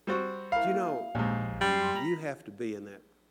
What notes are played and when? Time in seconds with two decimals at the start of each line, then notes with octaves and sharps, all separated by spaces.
0.07 G3 C4 F#4
0.52 A#3 E4 F5
1.15 A#1 D#2 G#2
1.61 F#2 G3 C6
1.95 A#5 B5